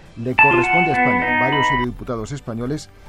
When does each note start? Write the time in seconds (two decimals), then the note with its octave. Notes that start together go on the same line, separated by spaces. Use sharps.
0.39 A5
0.51 F4
0.63 F#5
0.94 B3
1.22 D#4
1.53 B5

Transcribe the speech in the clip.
le corresponde a España. Varios diputados españoles